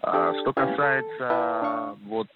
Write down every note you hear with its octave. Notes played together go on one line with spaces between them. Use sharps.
D4 G4 A4 D5
C#4 E4 G4 B4 F5 G#5
A4
E4 B4 E5 G5 A5
D4 D5 F5 C#6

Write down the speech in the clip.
А что касается вот